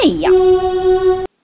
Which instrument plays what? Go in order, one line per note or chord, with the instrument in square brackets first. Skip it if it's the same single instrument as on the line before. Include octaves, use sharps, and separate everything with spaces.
[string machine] F#4